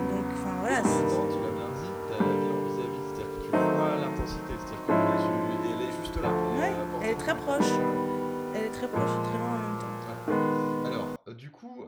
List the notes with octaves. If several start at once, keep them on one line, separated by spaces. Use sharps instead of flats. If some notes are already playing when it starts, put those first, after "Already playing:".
Already playing: E2 C#3 F#3 B3
G2 D#3 G3 A#3
D3 G3 A#3
D#3 F#3 A3 C4 D#4
G#2 F3 G#3 C#4 E4
D2 D3 F3
D#3 G3 B3
A#2 F3 G#3
D#3 G#3 B3